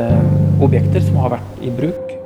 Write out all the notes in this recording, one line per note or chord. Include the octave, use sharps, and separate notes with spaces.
G2 D3 F3 G#3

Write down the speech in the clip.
objekter som har vært i bruk